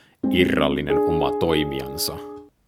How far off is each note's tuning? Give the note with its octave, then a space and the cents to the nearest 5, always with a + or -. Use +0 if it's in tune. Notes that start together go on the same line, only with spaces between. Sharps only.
G#3 -25 C4 +10
D4 +0 G#4 +5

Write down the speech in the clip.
irrallinen oma toimijansa,